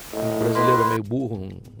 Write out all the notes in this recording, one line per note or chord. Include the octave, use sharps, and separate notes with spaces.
A2 D#5
A#3 B4 C6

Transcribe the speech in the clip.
O brasileiro é meio burro em